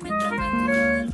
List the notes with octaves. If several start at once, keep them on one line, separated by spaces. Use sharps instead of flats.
G#3 D#5
A#4
C5
A#3
C#5